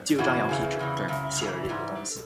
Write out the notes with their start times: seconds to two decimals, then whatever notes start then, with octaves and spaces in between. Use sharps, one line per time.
0.18 F#2 C#3 E3 F#4
0.49 E2 C#3 E3 G#4
0.79 E2 C#3 E3
1.08 F#2 C#3
1.39 F#2 C#3 E3
1.69 G#2 E3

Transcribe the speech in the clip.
就一张羊皮纸，对，写着这些东西。